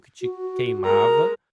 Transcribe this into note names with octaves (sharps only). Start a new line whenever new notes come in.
F#4
G#3 A#4 A#5